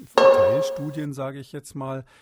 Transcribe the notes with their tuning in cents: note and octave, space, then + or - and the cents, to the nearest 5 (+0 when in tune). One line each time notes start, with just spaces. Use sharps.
C#5 -45